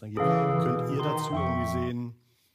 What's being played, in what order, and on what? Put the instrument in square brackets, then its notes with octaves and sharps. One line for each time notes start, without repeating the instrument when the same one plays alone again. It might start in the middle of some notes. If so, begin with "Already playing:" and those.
[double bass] C#3 E3 [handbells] G#4 A4 F5
[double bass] B2 [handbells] G#4
[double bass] D#3 [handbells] C6
[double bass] F2 [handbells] E5 G5 C#6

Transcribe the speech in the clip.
dann gibt. Könnt ihr dazu irgendwie sehen,